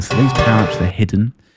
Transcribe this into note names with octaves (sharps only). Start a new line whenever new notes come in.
C3 F#4
D#3 G3
D3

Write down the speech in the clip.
So these power-ups, they're hidden